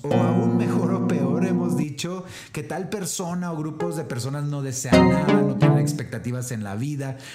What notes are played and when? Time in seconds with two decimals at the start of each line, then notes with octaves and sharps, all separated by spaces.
0.11 A#2 F3 F#3 B3
3.80 G#4
4.92 E2 F#3 C4 D#5 A#5 C7
5.27 G3 G#3 D4
5.62 D3 E3